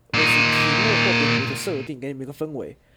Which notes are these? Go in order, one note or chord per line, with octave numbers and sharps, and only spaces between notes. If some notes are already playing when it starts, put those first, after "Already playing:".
A#2 D#4